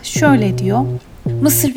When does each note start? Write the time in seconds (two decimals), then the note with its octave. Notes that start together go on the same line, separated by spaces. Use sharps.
0.16 A#2
0.27 B2
1.26 A#2